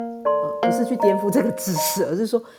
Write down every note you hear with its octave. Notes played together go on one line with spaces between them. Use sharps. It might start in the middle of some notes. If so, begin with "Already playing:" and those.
Already playing: A#3
A4 D5 A5 C6
A#3 C5
D#5 A#5
C5
D#5 A#5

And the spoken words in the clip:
呃，不是去颠覆这个知识，而是说，